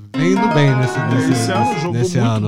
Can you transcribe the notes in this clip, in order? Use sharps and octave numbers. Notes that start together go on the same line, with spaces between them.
C4
A#3
D#5
G#3
F#4
D#3
C4
F3
G#5
G#4